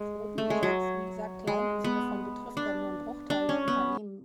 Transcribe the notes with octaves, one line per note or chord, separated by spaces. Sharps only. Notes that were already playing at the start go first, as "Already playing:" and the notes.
Already playing: G#3
A3
G#3
F#3
G#3
B3
D4
D4
C#4
B3